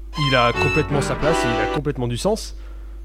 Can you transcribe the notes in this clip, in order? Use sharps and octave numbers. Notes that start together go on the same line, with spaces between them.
C6
F#2 F#4 A4 E6
D#3 G3 G#3
D4 E4 F#4 G4 B4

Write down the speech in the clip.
il a complètement sa place et il a complètement du sens.